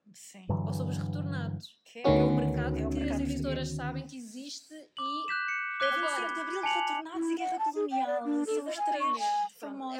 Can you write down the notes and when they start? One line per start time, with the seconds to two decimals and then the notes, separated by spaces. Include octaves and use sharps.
0.49 G2 D3 E3 F#3
2.04 D2 D3 D#3 B3 C#4 F#4
4.97 D6 F#7
5.28 F#6 G6 B6 E7
5.48 C#7
5.80 D6 F#6 G#6 B6 G7
6.03 B5
6.63 G#5 A5 C#7 F7 F#7
7.14 E4
7.39 F#5
7.59 A5
7.76 G#4
7.91 G5
8.07 D5
8.25 D4
8.47 A4
8.66 D#5
8.78 G#5
9.00 C#6
9.19 G#5